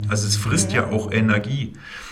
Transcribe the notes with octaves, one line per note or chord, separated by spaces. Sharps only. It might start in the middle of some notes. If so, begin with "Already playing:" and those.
Already playing: G#2
G#2
G2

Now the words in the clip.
Also es frisst ja, ja auch Energie.